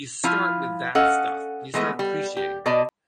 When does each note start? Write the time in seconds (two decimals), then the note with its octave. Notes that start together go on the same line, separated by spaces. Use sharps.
0.24 F3 E4 F4 F5
0.95 C#4 A4 D#5 F5 F#5
1.74 E3 G#3 A3 B3
1.99 G3
2.37 G4
2.66 B2 D5 D#5 A5